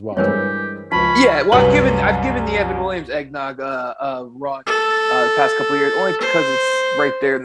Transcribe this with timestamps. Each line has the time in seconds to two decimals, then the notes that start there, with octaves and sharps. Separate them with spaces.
0.17 G2 E3 G#3 G4 A#4 C5 C#5
0.92 C#2 F3 C#4 A5 B5
1.52 C2 F#2 B4 F#7
4.66 A4
6.21 C5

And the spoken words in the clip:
Wild Turkey. Yeah, well, I've given I've given the Evan Williams eggnog uh, a run uh, the past couple of years, only because it's right there in